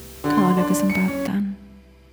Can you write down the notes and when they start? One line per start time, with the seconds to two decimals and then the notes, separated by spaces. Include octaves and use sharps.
0.24 D3
0.37 C6
0.57 D4
0.90 C#7
1.08 C#4